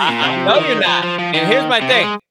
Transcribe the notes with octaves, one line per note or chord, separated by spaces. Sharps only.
A#2
C3
D#3
F3
F3
F3
D#3
C3
F3
G#3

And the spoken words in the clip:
I, I know you're not. And here's my thing.